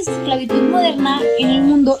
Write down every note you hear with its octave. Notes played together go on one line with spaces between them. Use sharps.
C3 C#4 F4 A4
A3 A#3 C4 C#4 G4 G#4
G3 C4 F4
A#4 D5 E5 F5
E3 F#3 D#5 F5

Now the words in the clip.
esclavitud moderna en el mundo